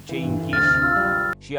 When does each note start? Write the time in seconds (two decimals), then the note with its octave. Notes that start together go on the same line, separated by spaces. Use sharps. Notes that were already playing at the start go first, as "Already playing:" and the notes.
0.09 E3
0.23 G2
0.38 D3
0.53 D2 F6 A6
0.67 C3 F6
0.77 F6
0.82 F4 E6
0.96 G3 F6